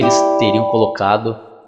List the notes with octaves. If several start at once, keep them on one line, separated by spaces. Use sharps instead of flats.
E4 G4 D5 G5 B5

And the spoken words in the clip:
eles teriam colocado